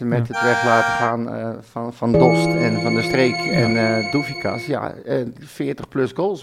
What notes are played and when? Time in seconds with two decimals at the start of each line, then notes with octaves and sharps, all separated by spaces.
0.34 A#3 F5 G5
2.14 E3 F4 G#4 D5 C#7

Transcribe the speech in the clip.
Met Ja. het weg laten gaan eh, van, van Dost en van de Streek Ja. en eh Doefikas. Ja, eh 40 plus goals.